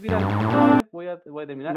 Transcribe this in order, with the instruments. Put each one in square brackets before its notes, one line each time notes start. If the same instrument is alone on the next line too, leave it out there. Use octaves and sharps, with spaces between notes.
[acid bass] F#2
G2
G#2
A2
[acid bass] A#2 [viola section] C4 D4